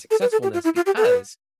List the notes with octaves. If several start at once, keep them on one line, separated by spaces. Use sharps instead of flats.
A4
B4
A4
G4
F4
E4
F4
G4
A4
B4